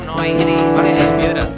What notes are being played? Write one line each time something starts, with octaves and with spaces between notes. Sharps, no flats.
D3 E3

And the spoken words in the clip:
no hay grises. ¿Marcha de piedras?